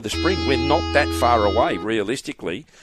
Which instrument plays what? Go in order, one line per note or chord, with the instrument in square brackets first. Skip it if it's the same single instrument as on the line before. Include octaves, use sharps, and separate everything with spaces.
[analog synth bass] E2 [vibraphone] E4 [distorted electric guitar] G#4